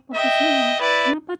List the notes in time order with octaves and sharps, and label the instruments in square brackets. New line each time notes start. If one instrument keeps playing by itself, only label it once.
[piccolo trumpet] D#5 [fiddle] E5 G5
[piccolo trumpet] E4 [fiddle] B4 D5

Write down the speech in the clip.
posisinya? Kenapa